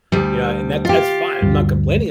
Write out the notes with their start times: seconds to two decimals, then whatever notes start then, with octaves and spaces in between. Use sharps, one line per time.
0.12 D2 G3
0.85 F4 G4
1.42 D2 G2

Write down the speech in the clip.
You know and that's that's fine. I'm not complaining